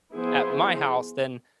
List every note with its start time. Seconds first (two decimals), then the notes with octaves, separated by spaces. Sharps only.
0.14 F3 B3 E4 G#4 C5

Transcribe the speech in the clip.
at my house, then